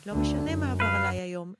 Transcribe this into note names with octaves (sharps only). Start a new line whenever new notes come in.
D2 D3
F#2
B4 F5